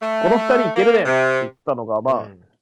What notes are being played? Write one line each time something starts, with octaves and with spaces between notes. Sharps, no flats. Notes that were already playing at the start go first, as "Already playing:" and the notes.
A3
A#3
C3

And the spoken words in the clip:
この二人いけるねって言ってたのが、まあ、こうん